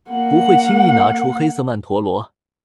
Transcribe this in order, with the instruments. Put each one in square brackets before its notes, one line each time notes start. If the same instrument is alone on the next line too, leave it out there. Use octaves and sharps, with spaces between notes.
[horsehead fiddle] A#3 F#5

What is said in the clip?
不会轻易拿出黑色曼陀罗，